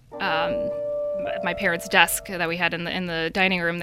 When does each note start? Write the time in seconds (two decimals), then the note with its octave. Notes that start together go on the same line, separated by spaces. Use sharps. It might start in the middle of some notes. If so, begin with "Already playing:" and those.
0.12 C4 D4 A#4
0.71 D5
1.25 E5 F5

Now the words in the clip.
um, my parents' desk that we had in the in the dining room.